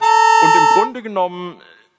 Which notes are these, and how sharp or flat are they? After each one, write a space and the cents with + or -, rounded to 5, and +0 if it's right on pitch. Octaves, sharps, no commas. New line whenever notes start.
A4 +0 A#5 -25